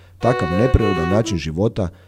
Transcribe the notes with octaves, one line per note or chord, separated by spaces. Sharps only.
F#4 B4
C5
F#4 A4
G4
F#4
E4